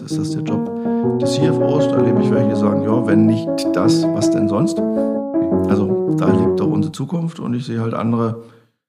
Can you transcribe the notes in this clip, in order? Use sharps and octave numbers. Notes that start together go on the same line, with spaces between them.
D#3
D#3
A#3
A#3
A#3
B2
C#4
B2
C#4
C#4
B2
G#3
C#4
G#3
C#4
E4
E3
E4
C#4
E4
E3
E4
E4
E4
E4
A3
C#4
C#4
E4
F#2
F#3
F#3
D#3
F#2
F#3
D#3